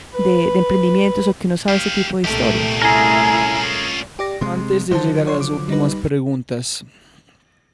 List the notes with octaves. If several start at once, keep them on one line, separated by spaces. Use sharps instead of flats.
B4
G4 F5
C2 A#2 A3 G4 A#4
C#4 E4 F4 G#4 A#4 G#5 A#5
G4 D5 A#6
C3 G#3 C6
D3 F3 F#3 C5 A5
C#5 C6
D6
G3 D#4 B4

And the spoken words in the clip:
de, emprendimientos o que uno sabe este tipo de historias. Antes de llegar a las últimas preguntas,